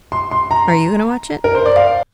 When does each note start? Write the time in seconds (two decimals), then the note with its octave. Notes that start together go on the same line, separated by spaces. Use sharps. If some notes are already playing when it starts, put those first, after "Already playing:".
0.12 C6
0.31 C6
0.51 A#5
1.44 A#4
1.55 C5
1.66 D5
1.76 F5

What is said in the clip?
Are you gonna watch it?